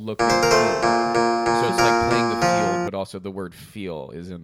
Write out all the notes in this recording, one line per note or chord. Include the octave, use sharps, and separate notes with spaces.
A#2
C5
A#4
A3 C5
A#2
A#2
A#2
A#2 A#4
A#2
F3